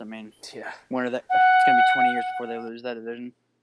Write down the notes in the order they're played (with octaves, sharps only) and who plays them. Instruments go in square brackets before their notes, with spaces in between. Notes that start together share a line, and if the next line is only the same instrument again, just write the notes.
[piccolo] F#5